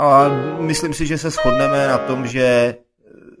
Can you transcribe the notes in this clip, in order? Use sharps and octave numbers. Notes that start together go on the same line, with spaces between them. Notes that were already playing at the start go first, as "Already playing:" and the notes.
A#2 F#3 A#3 G#4
A#4
D#5
F#2 C#3 G#3 C#4 D#5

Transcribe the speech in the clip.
A myslím si, že se shodneme na tom, že eh,